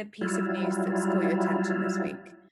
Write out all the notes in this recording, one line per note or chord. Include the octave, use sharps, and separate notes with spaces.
F#3 G3 E4 F4